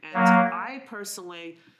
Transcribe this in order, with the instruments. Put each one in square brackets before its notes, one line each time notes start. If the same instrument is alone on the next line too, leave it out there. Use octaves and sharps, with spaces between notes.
[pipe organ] F#3 A#3